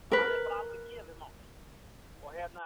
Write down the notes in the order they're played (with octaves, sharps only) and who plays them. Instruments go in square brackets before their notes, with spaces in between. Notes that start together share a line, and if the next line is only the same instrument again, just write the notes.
[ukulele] A#4 B4